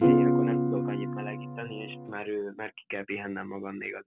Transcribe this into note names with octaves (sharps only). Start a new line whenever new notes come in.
C#3 B3 F4